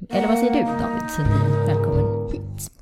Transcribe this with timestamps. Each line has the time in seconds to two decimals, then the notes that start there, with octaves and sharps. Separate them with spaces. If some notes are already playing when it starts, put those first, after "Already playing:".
0.11 A#3 F#5
0.66 D#4
1.25 E2 G#2 C#3 A#4
1.92 G#2 D3
2.31 G1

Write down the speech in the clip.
Eller vad säger du David Sundin? Välkommen hit.